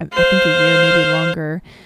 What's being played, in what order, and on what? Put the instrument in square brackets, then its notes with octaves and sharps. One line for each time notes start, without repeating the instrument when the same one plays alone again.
[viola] C5 F5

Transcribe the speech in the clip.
I think a year, maybe longer.